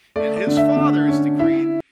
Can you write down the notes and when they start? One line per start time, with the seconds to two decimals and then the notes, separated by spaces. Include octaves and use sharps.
0.16 A3 D5
0.36 D5
0.47 D3
0.57 E5
0.77 D3
1.08 C#4
1.39 E4 E5